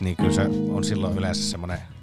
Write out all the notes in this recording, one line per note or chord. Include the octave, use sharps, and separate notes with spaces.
G#2 D#3 A#3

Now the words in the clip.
niin kyllä se on silloin yleensä semmoinen